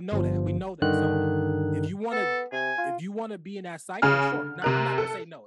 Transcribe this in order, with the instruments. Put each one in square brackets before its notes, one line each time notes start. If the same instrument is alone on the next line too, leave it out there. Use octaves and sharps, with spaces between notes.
[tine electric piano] G1 F3
G2 D3 D#3 F#6
[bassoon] B3 [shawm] A4
[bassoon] C3 [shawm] G#5
[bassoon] F4
[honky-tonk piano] C#3 G#4 F6
D3
C3 A#4 F#6
A4